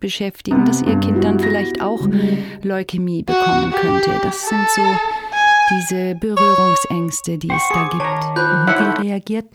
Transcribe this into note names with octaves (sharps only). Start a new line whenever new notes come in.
C3 B3
G2 B3
E4 F#4 G4
A#6
C#4
C#3 G3 G#3
F#4
G4
A4
G#5
C#5
C5 F#5 G5 C#6
G#4 D6 C#7
D#3 C#5 A5 A#5
F4 C5 B5 F#6 G6
D#4 E4 C#5 E5 F#5 C6 F#6
A3 G6